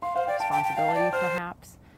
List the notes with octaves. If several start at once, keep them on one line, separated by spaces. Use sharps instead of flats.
F5 C6
C5 F5
D5 G5
G5 A5
G5
A5
G5
F5 G5
A5
D5
G5
C5 F6